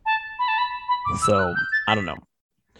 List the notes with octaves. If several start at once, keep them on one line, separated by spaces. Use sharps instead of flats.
A5
B5
A5
B5
B5
D6
E6
E6
F#6
G6
A6
B6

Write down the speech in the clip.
So I don't know.